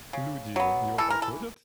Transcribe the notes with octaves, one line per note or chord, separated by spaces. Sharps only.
C#3
F#3 B3
E3 A4
A#4
A4